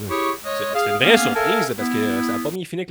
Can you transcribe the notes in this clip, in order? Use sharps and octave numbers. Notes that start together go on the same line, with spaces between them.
E4 G4 G#4 C#5 C#6
G#3 C#5 D#5
G#4 F5
A#3 B3 C#4 G#4 F5
A4 A#4 E5 F5 G#5 A5
B3 E4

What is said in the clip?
Là. c'est mais c'est une vraie surprise parce que euh, ça n'a pas mis fini avec